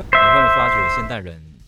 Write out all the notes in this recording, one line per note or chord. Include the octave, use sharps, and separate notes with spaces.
C5 E5